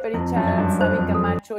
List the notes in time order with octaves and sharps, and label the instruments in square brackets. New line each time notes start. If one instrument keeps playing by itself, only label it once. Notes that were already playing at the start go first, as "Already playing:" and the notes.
Already playing: [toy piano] C5
[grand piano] F2 [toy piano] E4
[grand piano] F#2
[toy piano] D#5
[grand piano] G2
[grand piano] G2 [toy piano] C5
[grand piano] F2
[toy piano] A4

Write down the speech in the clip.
Perichar, Sabi Camacho